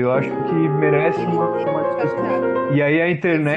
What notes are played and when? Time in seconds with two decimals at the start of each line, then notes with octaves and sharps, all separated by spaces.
0.14 C3 G3 A#3 C#4 E4 A#4
0.31 G#4
0.48 G4
0.65 G#4
0.82 G4
0.99 G#4
1.16 A#2 F3 A#3 E4 G#4
1.28 G#4
1.40 C5
1.53 A#4
1.67 C#5
1.83 C5
2.00 A#4
2.17 A#2 G3 C4 F4 C5
2.29 C5
2.42 A#4
2.55 C5